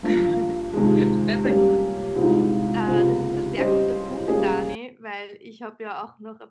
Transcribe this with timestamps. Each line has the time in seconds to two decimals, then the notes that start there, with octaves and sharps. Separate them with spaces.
0.03 G2 F3 A#3
0.74 F2 C3 D#3 G#3
1.44 G3 A#3 C#4 G4
2.15 C2 A#2 G#3 C4 D#4
2.86 C#2 C3 F3 C4
3.57 G3 C#4 G4 C5 D#5
4.28 G3 A#3 C#4 G#4